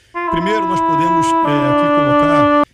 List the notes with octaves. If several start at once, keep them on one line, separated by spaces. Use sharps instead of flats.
F4
E4
E4
D4